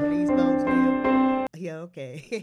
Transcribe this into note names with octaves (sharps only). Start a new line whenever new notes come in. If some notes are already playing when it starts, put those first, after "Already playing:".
Already playing: D4 D5
C4 C5
C4 C5
C4 C5